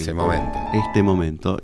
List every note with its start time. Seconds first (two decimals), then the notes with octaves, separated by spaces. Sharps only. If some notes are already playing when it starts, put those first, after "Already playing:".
0.20 E2 D3 A3 A5
0.37 G#5
0.55 G#5
0.67 A5
0.78 B5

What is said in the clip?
Ese momento. Este momento.